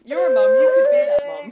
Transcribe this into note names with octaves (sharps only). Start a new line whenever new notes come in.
D5
C5
D5